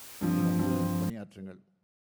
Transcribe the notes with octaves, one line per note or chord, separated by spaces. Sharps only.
G2 F3 C4
G2 F3 C4